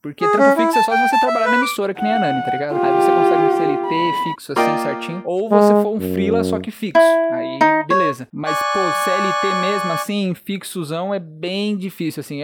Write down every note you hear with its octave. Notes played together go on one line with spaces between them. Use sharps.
G#4
C#4
E4
A5
G5
A5
E5
B4
D6
F#5
F4 G4
B5
A#3 F4 D5 D#5 G5
G#3
F#2
E4
D#4
C#5
D5 G#5 C#6 F#6